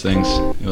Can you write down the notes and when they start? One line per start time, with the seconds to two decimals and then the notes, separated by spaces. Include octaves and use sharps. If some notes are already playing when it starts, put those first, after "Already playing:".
0.14 D#3 C4
0.29 G4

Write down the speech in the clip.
things you